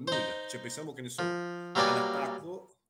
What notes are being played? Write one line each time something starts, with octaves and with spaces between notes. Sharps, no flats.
D#4 C5
F3
F#3 G3 A#3 B4 D5 G#5